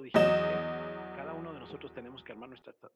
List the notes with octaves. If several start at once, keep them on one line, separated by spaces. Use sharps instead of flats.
E2 F#3 D#5 E7